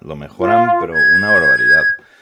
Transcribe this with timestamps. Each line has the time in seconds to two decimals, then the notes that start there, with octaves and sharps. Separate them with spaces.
0.38 F4
0.92 G#6